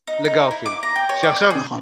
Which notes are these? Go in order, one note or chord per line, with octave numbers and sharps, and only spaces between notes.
D#4
D#4
E4
D6
A#5
G5
C#5
D5
G6
G#4